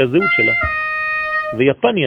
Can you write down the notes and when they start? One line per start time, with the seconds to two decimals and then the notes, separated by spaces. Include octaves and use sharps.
0.21 F5
0.61 D#5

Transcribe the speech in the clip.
הזהות שלה. ויפני,